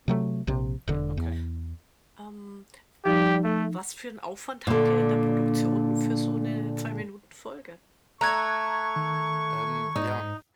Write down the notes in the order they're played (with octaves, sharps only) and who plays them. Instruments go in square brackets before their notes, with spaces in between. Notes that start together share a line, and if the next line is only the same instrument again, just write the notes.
[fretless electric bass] C3 F#3 A3
A#1 C3
E1 D3
E2
[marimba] F3 D#4 [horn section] G3 G4
[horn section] A3
[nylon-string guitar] A#2 D3
[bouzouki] A3 [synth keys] A#5 F#6 G#6 [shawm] C#6
[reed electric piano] D#3
[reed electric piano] G#2 [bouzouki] D#4